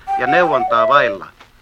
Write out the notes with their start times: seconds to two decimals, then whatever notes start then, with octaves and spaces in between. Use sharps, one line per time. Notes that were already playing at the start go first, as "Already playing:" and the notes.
0.08 G5
0.26 F#5
0.43 G5
0.52 E5
0.59 F#5
0.69 D5
0.76 E5
0.93 D5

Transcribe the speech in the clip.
ja neuvontaa vailla.